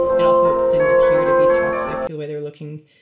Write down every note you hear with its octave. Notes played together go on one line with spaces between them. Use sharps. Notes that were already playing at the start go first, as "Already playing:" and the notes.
Already playing: F3 C4
A3 C5
C3 A#4
F3 C#5
B4
C4
C5
A3 C#5
D5
C3